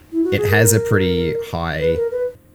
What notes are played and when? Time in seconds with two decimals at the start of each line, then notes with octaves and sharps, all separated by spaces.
0.12 E4
0.24 F#4
0.37 G#4
0.50 A#4
1.79 B4
1.96 A#4
2.11 B4